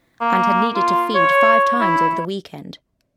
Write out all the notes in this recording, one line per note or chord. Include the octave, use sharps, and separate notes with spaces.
A#3
F4
C#5
E4